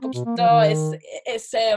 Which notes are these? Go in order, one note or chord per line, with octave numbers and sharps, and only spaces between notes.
C4
B2
A#3
F3
D#3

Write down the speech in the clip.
poquito ese, ese,